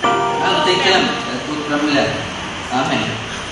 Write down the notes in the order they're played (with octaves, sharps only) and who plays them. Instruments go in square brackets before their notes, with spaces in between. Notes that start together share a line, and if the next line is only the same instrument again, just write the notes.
[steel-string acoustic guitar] C#3 A#3 G4 [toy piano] C#4 F4 F5 [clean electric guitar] A#4 [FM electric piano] D6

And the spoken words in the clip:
Ah, não tem tema. É tudo para mulher. Amém.